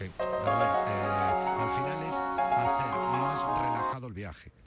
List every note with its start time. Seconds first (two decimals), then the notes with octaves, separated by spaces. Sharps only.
0.19 F#3 C5 D#5
0.33 C5 D#5
0.46 C#4 G#4 C#5 F5
0.60 C#5 F5
0.74 F#3 D#5 F#5
1.02 C#4 G#4
1.20 F#5
1.28 F#3 F5 G#5
1.47 F#5 A#5
1.55 C#4 F#4
1.83 F#3
2.11 C#4 F#4
2.37 F#3 F5 G#5
2.52 F5 G#5
2.65 C#4 G#4 F#5 A#5
2.93 F#3 C6
3.03 A#5
3.14 G#5 C6
3.19 C#4 G#4
3.47 D#4
3.75 F#4 C5